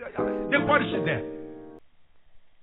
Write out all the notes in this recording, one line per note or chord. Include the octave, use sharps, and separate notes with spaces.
G#3 B3 D#4 G4 B4
A2 F3 A3 D4 F4
A#3 D#4 G4 A#4 C#5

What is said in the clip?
decore se der.